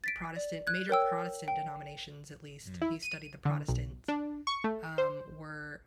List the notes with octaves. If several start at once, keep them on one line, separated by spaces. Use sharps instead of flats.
A6 B6 D7
D5
F#6 G#6
A#4 C#5 G5 E6
G5
E4
D#7
D3
B1
D4
C#6
A3
C5